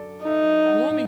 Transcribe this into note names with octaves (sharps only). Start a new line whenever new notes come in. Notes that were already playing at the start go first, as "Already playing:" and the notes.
D#4